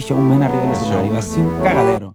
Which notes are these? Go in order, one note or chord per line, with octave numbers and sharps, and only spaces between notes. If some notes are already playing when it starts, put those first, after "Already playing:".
Already playing: A3
E4 G4
F#3 B3
A3
B3
C#3 A3
B3
A3
A3
E2 A3
B3
F#3 A3 C#4
G4 B4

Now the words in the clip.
showman arriba del Es escenario, hace un cagadero.